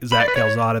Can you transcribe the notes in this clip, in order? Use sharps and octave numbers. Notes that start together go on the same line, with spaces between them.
B5
D5
B4
C#5